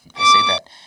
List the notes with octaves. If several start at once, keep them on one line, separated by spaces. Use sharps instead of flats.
D6